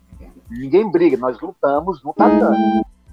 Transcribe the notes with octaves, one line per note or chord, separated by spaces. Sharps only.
G#3 A3 D#4 E4 G#4
G5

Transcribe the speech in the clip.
Ninguém briga, nós lutamos no tatame.